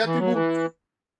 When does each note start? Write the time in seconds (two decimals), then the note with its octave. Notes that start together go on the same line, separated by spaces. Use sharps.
0.05 E3
0.19 F#3
0.32 E3